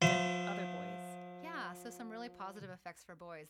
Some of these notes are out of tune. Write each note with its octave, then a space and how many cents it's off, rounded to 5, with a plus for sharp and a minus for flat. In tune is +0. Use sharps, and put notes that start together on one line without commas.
F3 +35 C5 -30 E5 +35